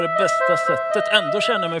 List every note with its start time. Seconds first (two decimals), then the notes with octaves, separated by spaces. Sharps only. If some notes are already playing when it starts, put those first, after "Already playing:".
Already playing: E5
0.16 D#5
0.40 C5
0.66 C5 E5
0.91 D#5
1.57 E5